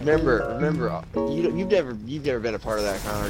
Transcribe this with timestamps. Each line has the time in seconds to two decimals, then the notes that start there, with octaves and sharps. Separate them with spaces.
0.11 G1 D#3 E4 B4 D#5
0.39 B4 C#5 D5 F5 E6 F6
0.60 E3 C#7
1.16 A#3 E4 G#4 C#5 A#5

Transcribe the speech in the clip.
Remember, remember, uh, you don't- you've never you've never been a part of that, Connor.